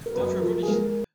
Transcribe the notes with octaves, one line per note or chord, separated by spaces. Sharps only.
A#4
F#2 B4
F3 A#4
G#4
G#3 A#4